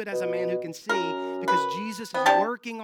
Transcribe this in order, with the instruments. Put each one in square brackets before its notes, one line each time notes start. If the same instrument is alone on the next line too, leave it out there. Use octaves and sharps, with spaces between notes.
[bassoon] B2
[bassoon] F#2 [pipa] A#4
[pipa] B4
[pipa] B3 [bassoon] C4
[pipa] C3 G4 A5 [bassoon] D4